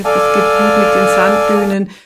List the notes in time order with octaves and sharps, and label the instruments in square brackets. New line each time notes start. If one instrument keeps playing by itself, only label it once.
[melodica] A4 D5 F5 G#5